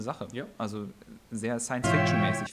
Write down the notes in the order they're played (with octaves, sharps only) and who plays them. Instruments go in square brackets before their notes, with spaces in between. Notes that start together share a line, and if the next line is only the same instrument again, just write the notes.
[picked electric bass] G#2 B2 E3 [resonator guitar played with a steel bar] F4 [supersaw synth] C#5 G5 [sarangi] E5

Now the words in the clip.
Sache. Ja. Also sehr Science-Fiction-mäßig,